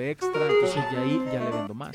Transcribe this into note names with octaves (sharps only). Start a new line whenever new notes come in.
F#4
A#4
G#4
F#3
A5
C4
C4
D#4
A3
D4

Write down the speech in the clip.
extra, entonces ya ahí ya le vendo más.